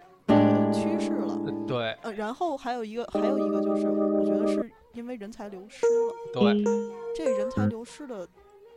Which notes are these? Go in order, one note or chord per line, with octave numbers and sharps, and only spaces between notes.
A2 G#3 D4 G4
G#3 D#4 G4 D5 D#5
A#4
G#3
A#4
C5
G#2